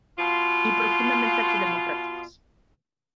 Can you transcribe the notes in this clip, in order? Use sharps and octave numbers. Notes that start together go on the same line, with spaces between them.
B2 F4